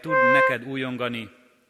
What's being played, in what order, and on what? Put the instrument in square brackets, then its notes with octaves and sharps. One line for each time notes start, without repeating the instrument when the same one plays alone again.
[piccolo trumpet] C5